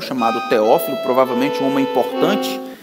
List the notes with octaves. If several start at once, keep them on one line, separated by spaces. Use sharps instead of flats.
G5 D#6
E5
A4 B4
C4 F#4